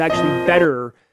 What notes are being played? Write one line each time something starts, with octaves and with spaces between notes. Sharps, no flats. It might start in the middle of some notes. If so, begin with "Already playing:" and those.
A#2 F3 C4 D#5
C5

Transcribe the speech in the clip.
actually better